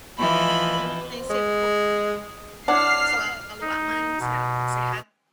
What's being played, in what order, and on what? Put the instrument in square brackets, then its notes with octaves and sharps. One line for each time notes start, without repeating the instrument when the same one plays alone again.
[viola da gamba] E3 F3 D#5 [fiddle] B5
[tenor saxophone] G#3
[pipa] D4 [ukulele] E4 C#5 F#5 [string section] F6 C7
[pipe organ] D#4
B2